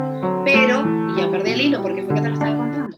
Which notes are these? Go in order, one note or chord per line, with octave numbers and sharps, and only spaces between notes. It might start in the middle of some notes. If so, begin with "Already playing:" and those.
Already playing: D3 C4
F#3
A3
E3
G3
B2
G3
D3
D4